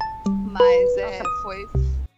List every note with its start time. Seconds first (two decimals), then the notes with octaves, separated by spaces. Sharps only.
0.01 A5
0.26 G3
0.60 B4
1.25 D#6
1.75 C2